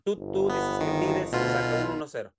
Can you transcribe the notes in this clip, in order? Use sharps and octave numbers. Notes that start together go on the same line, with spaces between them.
G1
B3
D#3
D2 B2 F4
B1